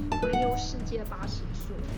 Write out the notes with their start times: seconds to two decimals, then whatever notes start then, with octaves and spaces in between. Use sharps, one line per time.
0.12 A5
0.22 B4
0.33 F#5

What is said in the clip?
《环游世界八十岁》。